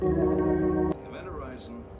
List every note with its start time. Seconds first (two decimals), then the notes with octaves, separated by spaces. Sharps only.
0.02 D#2 D#3 F#3 F#4
0.12 E4
0.22 D#4 F#4
0.39 D#4 F#4